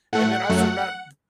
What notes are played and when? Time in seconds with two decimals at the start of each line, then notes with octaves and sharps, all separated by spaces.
0.13 A2 A3 F#5
0.49 F#2 F#3 A3